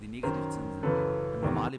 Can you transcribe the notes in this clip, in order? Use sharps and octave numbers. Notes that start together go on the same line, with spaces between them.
F#2 D#3 A#4 C5
F#2 C#3 E3 A4 B4
E2 C3 D#3